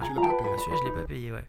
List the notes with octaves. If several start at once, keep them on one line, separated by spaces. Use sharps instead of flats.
G#4 G#5 A#5
F4 A#5
G5 A5
B4
B4
B4
B4
D#4